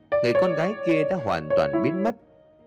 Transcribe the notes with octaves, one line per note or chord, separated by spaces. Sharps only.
D5
C#5
C#5
E4